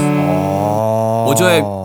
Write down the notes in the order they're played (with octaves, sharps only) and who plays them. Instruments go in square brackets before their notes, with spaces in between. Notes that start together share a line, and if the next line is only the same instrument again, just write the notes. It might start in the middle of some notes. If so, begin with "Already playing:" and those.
Already playing: [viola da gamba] D3 F#3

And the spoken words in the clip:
哦，我就会